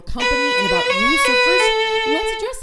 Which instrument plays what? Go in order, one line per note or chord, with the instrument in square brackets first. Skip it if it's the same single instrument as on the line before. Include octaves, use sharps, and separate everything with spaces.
[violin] B4
C#5
B4
A4